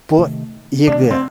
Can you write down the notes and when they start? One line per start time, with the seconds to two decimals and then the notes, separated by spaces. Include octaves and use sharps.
0.18 C3 D#3 A3
0.87 C3 D#3 A3 D4
1.11 C4